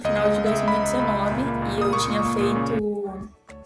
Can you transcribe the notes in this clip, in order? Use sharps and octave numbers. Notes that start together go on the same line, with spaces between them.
C#2 D#5
G#3
D#5
C#2
C#2 E5
C#2 B5
C#2
C#2
C#2
A#2
A#3
A#2
A#3 D#6
A#2 C#6
A#2
A#3
A#2
C#3